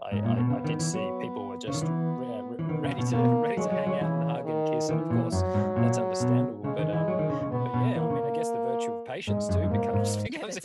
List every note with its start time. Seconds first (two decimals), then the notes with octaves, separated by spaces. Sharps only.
0.12 G#2
0.24 A#2
0.37 B2
0.50 C#3 B3
0.64 D#3
0.79 E3
0.94 F#3
1.68 C#3
1.74 D#3
1.81 E3 B3
2.59 E3
2.69 D#3 B3
2.84 C#3
2.98 B2
3.13 B2 A#3
3.57 F#3 G#3
3.72 F#3
3.87 F#3
4.00 C#3 E3
4.44 D#3
4.88 D#3 E3
5.10 A#2
5.32 F#2 F#3
5.54 G#2
5.76 A#2
6.20 B2
6.64 C#3 G#3
6.79 D#3
6.93 E3
7.08 F#3
7.19 D#3
7.30 C#3
7.41 C#3
7.51 B2 B3
7.74 B2
7.95 E3 A#3
8.10 C#3
9.27 G#2 G#3
9.49 F#2
9.63 F#2
9.71 G#2 A#3
9.93 G#2